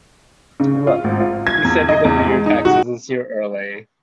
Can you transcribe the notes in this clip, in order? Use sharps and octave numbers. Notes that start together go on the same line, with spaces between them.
C#3
F4
G#1
F4
G#6
E2
D#5
E2
G#3
D#4
F#4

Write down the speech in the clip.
Look, you said you're going to do your taxes this year early.